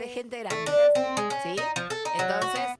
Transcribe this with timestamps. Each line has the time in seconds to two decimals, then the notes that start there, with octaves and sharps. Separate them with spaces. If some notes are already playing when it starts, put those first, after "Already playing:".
0.50 A3
0.66 D4
0.95 C4
1.17 G#3
1.30 C#4
1.57 D#4
1.76 F3
1.90 A4
2.05 D#4
2.19 F#3
2.42 F#4
2.56 B3